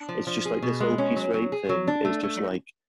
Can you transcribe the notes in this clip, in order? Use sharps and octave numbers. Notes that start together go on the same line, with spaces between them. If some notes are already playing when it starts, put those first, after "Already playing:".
Already playing: D4
F3
F3
G#4
B2
G#3
C#4
F#3
F#3
G#4
F#3
D4
A3
A3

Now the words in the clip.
It's just like this whole piece rate thing is just Yeah. like